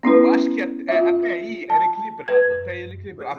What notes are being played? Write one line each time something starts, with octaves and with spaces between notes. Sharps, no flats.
B3 C#4 E4 B4
F4 E5
A5
B4 G#6